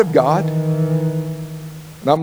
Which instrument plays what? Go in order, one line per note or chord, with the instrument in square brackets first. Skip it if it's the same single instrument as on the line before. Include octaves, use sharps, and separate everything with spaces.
[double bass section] D#3 E3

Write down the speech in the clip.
of God. And I'm